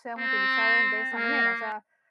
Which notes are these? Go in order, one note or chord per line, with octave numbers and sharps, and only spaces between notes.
C4
A#3